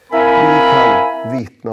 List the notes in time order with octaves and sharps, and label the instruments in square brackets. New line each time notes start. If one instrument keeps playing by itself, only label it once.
[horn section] C4 B5 [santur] E4 [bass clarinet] A#4 [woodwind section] E5 F5 G#5